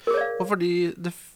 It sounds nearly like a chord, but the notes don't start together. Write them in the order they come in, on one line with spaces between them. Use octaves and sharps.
A#4 G#4 C#5 D5 F5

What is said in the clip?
Og fordi det